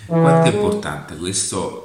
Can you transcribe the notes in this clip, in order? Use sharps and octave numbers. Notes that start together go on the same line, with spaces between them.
E3
G#3